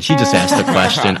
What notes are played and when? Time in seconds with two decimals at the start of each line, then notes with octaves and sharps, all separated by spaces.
0.10 C#4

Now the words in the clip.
She just asked the question.